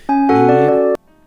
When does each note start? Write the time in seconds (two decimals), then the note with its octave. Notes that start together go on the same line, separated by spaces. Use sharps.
0.09 C#4 G#5
0.29 F#4 A4 F#5
0.49 C#4 D5
0.68 F#4 A4 D5